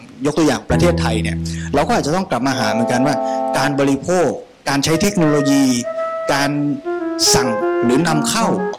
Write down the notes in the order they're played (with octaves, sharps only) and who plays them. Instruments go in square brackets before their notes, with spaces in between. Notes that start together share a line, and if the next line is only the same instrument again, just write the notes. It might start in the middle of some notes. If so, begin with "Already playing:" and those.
[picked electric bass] E2 E3
[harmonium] A3 C4
[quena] D#5
D#5
E5
E5
[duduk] F4
E4
G#4
C5
F4
A#3
F#3
G#4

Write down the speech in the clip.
ยกตัวอย่างประเทศไทยเนี่ยเราก็อาจจะต้องกลับมาหาเหมือนกันว่าการบริโภคการใช้เทคโนโลยีการสั่งหรือนำเข้า